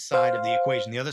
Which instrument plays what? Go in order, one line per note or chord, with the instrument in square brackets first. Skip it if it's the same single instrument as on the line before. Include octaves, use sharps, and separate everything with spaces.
[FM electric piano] C5 F5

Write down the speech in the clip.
side of the equation. The other